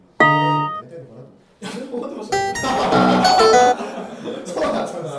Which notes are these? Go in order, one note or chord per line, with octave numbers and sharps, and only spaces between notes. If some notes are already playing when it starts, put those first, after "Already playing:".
D3 D#5 F5 A#5
G4
A#5
B1
F#5
A4
B3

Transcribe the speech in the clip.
迷惑力になりたいのかなと思って。思ってました思ってましたそうなんですか